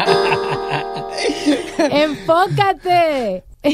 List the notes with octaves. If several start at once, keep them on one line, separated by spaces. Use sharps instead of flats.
G3 A#3 D4 F4 G4 G#4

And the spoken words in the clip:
Enfócate.